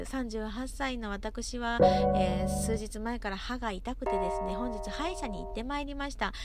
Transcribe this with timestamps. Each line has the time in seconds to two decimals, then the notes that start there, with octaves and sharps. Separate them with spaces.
1.80 D2 G3 B4 C#5 F#5
4.06 G4 D#5 F5 A#5 B5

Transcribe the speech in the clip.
38歳の私は、えー、数日前から歯が痛くてですね、本日歯医者に行ってまいりました。